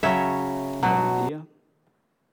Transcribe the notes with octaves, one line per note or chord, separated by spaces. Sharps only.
C#3 F#3 C#5 E5
B2 F#3